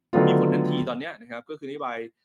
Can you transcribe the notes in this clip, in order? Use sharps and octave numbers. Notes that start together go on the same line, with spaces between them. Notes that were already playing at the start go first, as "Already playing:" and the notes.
D3 D#3 F#3 A3 B3 F4